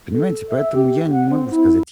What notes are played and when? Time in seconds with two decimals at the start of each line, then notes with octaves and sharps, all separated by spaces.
0.13 A4
0.49 E5
0.73 G4
1.11 F#5
1.29 C4
1.51 E4